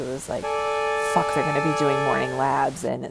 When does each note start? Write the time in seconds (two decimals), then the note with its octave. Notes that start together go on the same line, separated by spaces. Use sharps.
0.43 A4 D5 G#5